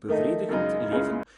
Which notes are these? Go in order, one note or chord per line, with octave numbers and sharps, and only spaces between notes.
D#3 A3 D#4
F#2 C#3 G#3 D#4
C#2 C#3 G#3 C#4 E4